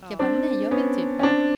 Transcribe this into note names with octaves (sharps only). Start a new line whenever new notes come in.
C4 D4
B3 C#4
C#4
C4 D4